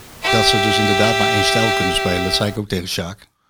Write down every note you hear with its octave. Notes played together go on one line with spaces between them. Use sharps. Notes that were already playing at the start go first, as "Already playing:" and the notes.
G4 E5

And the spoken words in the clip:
dat ze dus inderdaad maar één stijl kunnen spelen. Dat zei ik ook tegen Sjaak.